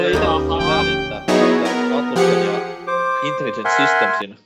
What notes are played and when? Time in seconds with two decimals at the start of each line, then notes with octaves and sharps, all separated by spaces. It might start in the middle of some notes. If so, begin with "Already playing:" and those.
0.13 D#2 A#3 B3 C#4 D#4 G4
0.60 D#1 D2 F3 G5
1.28 F#3 B3 D#4 E4 G#4 C#5
1.65 B3 A#4
2.16 F3 G4 G#4 F#5 C#7
2.87 C5 D6
3.65 A#4 E5 F#5 G#5 C6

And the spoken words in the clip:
Ö, itse sääli, että tästä Atluksen ja Intelligent Systemsin